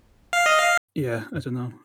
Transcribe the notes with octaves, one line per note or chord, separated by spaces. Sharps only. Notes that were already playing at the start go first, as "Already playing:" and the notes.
F5
D#5
F5